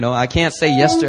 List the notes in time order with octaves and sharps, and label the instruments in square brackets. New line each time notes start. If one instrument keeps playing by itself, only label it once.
[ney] F#5
[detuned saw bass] E4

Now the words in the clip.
know, I can't say yes to